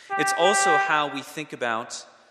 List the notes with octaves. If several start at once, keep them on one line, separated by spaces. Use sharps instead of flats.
G4
G4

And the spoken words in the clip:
It's also how we think about